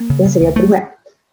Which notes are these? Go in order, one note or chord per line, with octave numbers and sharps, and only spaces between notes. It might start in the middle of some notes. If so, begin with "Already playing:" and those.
Already playing: A#3
C#3
C#3
D2
A3